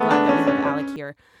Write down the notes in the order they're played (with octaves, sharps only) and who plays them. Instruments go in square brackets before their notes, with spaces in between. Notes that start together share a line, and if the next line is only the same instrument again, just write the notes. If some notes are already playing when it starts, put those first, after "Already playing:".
Already playing: [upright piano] G#3 A3 B3
D4
C#4
C#4
C#4